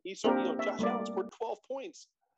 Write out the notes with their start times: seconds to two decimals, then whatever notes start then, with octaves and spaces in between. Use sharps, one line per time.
0.24 A#3 C4 D4 G4 A#4
0.59 E5
0.79 G3 A3 A#3 D5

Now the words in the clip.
He started. You know, Josh Allen scored twelve points.